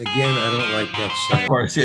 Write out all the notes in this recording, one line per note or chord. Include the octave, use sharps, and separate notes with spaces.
G#4
D3
F3
G#2
C5
B3